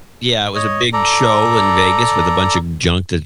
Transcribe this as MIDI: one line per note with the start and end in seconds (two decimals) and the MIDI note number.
0.55 0.82 73
0.55 0.82 75
0.93 2.58 69
0.93 2.58 74
0.93 2.58 82